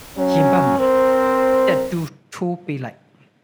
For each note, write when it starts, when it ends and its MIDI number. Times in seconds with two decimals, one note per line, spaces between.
0.17 0.78 54
0.17 0.78 61
0.78 1.88 60
0.78 1.88 70
0.78 1.88 72